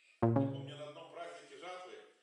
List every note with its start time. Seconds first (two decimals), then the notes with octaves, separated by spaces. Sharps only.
0.22 A#2
0.36 C#3